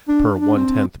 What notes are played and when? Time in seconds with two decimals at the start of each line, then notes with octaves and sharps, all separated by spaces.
0.08 D4
0.40 D4
0.56 C4